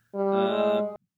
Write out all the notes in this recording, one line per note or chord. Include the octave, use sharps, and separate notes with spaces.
G3
G#3